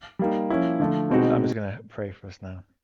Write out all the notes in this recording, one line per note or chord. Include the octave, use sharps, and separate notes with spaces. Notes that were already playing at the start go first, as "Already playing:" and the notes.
G3 A#3 D#4
F3 A#3 C#4 E4
D3 F3 A3
B2 G#3 C4 D#4 F#4